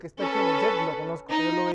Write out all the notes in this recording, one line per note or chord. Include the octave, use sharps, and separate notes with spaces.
C#4 A4 B4
D#4